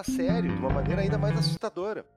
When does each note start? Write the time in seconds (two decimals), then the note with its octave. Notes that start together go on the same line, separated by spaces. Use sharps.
0.08 C4
0.29 F3
0.48 G2
0.69 G1
0.90 F3
1.09 D3
1.30 E3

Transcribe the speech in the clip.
a sério, de uma maneira ainda mais assustadora.